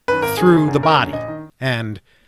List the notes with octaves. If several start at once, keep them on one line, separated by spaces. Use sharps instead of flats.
F#2 D#3 B4
G#1 A#4
F#2 D#3 G#4
F#1
F#2 D3
F#1 A#4
F#2 D3
A#1 D#5
D#3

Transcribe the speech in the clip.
through the body. And